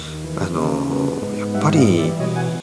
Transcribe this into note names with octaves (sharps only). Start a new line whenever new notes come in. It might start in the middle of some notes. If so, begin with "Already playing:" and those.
Already playing: D#2
E3
C#3
B3
G#2
G3 E5 F#5
D#5 F5
E3
D5 E5
B2 C#5 D#5
F#5 G#5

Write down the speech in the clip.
あのやっぱり